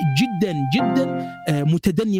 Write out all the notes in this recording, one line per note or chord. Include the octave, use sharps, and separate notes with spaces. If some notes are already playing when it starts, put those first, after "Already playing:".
Already playing: G5
C3 F3 C4 F5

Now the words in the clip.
جدا جدا آه، متدني